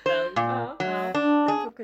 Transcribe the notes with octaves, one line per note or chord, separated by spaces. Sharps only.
C5
A#2
F#3
D4
G#4